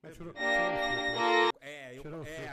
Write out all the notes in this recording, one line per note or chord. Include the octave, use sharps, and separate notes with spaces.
A#3 D4 G4 A#6
A#6
A#3 F4 A4